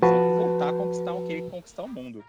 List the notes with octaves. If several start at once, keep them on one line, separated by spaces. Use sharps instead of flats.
F3 F#4 B4 A5